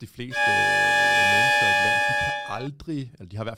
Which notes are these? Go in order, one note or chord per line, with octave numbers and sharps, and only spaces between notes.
D5 G#5